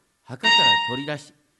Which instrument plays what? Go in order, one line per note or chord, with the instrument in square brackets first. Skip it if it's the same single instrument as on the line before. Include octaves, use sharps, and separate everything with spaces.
[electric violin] A#5